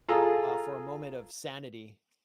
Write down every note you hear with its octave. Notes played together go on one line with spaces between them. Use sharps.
F4 G#4 A4 A#5